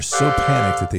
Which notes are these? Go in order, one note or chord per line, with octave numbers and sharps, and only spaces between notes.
G4 A4 C5 D5 F5 F#5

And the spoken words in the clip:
so panicked that they